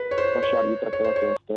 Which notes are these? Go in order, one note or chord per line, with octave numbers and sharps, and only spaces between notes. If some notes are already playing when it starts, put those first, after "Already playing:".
Already playing: B4
C#5
C5
C#5
C#5
C5
C#5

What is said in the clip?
lasciarmi troppo la testa.